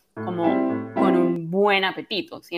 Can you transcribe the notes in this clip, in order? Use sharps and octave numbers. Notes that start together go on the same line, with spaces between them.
A2
G3 C4 E4 G4
A2
G3 C4 E4 G4